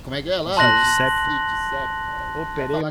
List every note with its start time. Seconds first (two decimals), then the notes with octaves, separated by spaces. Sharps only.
0.57 A5 C6 F#6 A#6 F#7